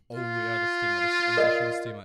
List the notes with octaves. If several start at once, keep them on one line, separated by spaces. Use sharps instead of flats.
F4
A#4 D5 D#5